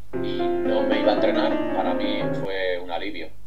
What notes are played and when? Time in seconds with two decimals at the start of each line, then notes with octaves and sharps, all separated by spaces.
0.13 C3 F3
0.39 F4
0.65 C4
0.78 C#4
0.92 D4
1.03 D#4
1.16 A#2 F3 E4
1.34 D#4
1.51 D4
1.69 C#4
1.85 C4
2.03 D4
2.20 C3 D#3 C#4